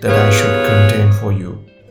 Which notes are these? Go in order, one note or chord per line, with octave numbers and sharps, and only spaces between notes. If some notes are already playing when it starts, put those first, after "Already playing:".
D#2 B3 F4 G#4 B4 C#5